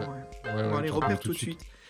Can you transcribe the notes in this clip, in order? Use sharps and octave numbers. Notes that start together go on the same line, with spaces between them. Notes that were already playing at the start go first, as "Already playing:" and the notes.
Already playing: G#4 C5 F5
G#4 C5 F5
C3 G#4 C5 F5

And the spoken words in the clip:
ouais. ouais. Ouais, ouais, on tu les repère tout de suite.